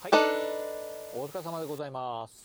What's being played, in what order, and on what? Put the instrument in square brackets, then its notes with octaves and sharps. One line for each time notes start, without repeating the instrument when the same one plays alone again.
[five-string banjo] D4 D#4 A4 B4